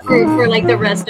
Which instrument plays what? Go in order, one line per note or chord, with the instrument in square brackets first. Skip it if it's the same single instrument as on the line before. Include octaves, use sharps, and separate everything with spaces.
[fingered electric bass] D#3 G#3 B3 [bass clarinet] D#4
[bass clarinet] F4
[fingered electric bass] A#2 [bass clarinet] D#4
[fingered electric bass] F3 G#3
[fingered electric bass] A#2 [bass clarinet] F4
[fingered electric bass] F3 G#3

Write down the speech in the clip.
for, for like the rest